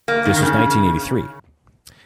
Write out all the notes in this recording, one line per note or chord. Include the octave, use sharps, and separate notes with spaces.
A#3
D#3
D#3
C#3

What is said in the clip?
this was 1983.